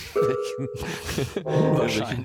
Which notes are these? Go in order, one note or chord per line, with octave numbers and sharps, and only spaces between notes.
G#4 A#4 B4
D2 C3 D#3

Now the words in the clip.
irgendwelchen, irgendwelchen.